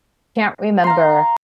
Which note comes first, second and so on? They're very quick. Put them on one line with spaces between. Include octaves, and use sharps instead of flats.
C6 A#5 F5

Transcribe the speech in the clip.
can't remember